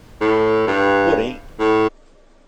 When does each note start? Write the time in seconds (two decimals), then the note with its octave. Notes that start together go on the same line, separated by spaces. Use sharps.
0.21 A2
0.67 G2
1.60 A2